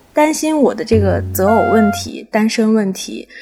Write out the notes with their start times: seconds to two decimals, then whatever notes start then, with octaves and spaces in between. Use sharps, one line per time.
0.92 F#2 G#3
1.47 F5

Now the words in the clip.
担心我的这个择偶问题、单身问题，